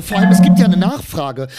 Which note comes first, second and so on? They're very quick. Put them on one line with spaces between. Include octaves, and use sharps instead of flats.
F#3 A3 F3